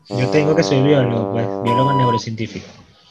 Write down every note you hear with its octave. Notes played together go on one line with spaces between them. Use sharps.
G2
B5